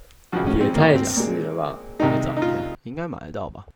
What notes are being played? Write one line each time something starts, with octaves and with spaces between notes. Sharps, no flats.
C#2 C#3 F3 F#4
C#4
C4
A#3
C4
A#2 G#3
C2 C3 D#3 G#3 D#4
D#4
F4